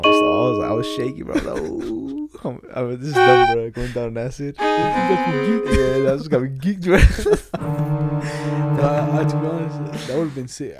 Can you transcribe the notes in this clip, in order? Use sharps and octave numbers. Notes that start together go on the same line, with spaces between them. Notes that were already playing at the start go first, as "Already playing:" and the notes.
D#4 G#4 D#5 C#6 D#7 F#7
F#4 G5
D#4 G#4 G#5
B3 C4
G#4
C5
D3 D#3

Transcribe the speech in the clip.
I was, I was like, I was shaky, bro. I was like, Ooh. I'm, I was this is dumb, bro. Going down acid. It got me geeked. Yeah, that just got me geeked, bro. But I, I, to be honest, that would have been sick.